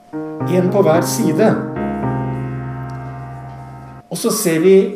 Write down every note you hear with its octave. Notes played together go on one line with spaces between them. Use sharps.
D#3
C3
G#3
C3
D#3
D#3
C#2
C3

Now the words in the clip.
En på hver side. Og så ser vi